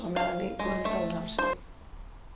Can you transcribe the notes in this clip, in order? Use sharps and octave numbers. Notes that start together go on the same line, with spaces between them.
F5
G#3
A3
C5